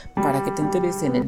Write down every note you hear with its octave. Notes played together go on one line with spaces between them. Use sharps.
G3
G3
B3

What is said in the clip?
para que te enteres en el